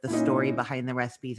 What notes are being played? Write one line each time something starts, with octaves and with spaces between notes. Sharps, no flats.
A#2 C#4 D#4 E4